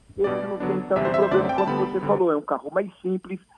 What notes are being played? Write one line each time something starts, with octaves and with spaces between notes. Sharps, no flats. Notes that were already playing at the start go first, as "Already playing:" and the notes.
B2 G3 D4 D5
D3 F#3 B3 D4
E2 C3 G3 E5
C5
E5
C5
F#2 D3 A3 C4 D5
G5
A5
D3 G3 B3 B5
D3 G3 C4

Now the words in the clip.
esse não tem tanto problema quando você falou, é um carro mais simples,